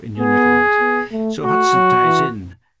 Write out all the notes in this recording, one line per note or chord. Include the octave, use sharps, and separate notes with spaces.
B3 G#4
B3
A3
A3 F#4
F#3
E3